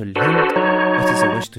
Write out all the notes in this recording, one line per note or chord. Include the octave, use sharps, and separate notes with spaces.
D4 F#4 A4 B4 C5
F#3 D#4 C#5